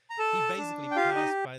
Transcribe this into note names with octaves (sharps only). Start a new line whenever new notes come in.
A#5
A4 A5
D4
G5
F4 G4 F5
D#4 D#5